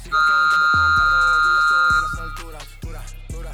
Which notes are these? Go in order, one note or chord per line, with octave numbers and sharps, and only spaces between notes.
D#6 F6